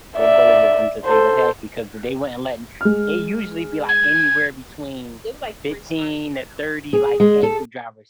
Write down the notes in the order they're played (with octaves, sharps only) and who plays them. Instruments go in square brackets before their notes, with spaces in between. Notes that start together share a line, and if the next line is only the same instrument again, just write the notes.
[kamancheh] D5 E5
A4 C5
[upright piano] G#3 F6
[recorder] G#6
[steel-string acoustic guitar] G#4
G#3
A4